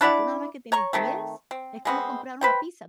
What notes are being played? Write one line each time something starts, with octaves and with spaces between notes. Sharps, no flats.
D4 E4 D5 F#5
C#5 A#5 C#6
D#3 A3 C4
C4
G#3 B3 C4
B4 C5 G5